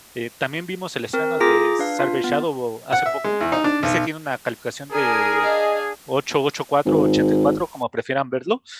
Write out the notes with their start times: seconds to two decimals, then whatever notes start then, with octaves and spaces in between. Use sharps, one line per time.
1.13 C4 A#4
1.40 F4 G#4 A#5 D6 A#6
1.79 D4 B4 F5
1.99 F4
2.24 B3
2.93 F#5
3.06 E5
3.24 G#3
3.41 E2
3.52 D#4
3.64 D4
3.83 B1
4.92 D4 G#4 A#4 G#5
5.44 D4 D#5 F5
6.86 G#1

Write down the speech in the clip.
Eh, también vimos el estreno de Cyber Shadow hace poco y ese tiene una calificación de 8, 8, 4, 84, como prefieran verlo.